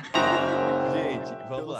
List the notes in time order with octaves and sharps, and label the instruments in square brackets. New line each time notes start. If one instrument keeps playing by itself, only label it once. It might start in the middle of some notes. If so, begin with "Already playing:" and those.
[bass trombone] F#1 [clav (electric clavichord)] G#2 D#3 A#5 [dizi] C5 [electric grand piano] E5 G5 F#6